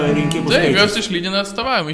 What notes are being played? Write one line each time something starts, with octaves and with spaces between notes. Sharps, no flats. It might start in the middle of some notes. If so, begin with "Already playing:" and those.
Already playing: E3
A3
G#3
B3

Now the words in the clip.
rinkikų? Taip, jos išlygina atstovavimą.